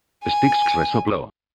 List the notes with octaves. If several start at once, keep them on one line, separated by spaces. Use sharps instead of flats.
G#5